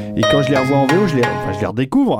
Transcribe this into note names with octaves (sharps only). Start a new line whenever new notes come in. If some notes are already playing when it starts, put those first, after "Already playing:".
Already playing: G#2
D#5
C3 G#4
G#3
G#3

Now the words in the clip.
et quand je les revois en VO, je les enfin je les redécouvre.